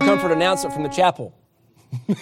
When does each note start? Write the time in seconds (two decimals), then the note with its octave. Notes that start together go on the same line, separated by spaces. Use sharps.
0.01 C#4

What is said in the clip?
Comfort announced it from the chapel.